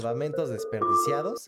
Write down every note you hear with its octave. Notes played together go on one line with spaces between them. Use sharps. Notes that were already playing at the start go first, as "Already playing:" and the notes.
A#4
C5
A4
F4 D6
A#4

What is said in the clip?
salvamentos desperdiciados.